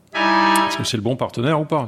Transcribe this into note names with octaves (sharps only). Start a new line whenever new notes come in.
G3 D#4 E4 G#5 B5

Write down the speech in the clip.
est-ce que c'est le bon partenaire ou pas?